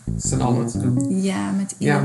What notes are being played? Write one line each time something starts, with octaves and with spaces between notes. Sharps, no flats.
A1
F#1
A#2
G2
C#4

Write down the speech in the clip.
z'n allen te doen. ja, met Ja, iedereen.